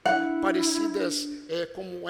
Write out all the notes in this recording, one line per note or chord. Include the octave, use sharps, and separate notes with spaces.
D4 E4 F#5